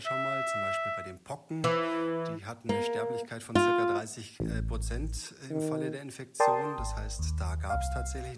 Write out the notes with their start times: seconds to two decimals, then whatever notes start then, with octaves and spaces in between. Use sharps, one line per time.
0.06 E5
1.64 E3
2.69 A#3
3.55 F4
4.40 A1
5.50 D#3
6.40 A#4 D5 G5 A5 C6 D#6
6.78 G#1
7.19 D#2
7.70 C2 F5